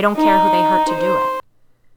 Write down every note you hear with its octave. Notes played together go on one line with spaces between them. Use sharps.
D#4
C5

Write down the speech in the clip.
don't care who they hurt to do it.